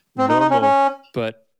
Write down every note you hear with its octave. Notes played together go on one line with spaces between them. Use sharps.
C4
D#4
D#4
C#4
C#4